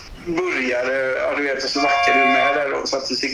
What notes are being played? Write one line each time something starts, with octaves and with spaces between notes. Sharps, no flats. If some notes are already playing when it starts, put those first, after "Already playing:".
C#5 F5 D6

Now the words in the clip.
Burgare, ja du vet, och så vackar du med där då, så att det ser